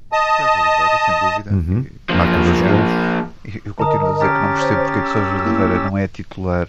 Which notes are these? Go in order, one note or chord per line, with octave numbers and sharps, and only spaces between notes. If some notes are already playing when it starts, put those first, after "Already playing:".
D#5 A5 D#6
F3 A#3
D3 A#4 D#5 A5 A#5 D#6
C#4 G4 A#5 F6 A6 D7
C5 C#5
E6
A3 A#3 E4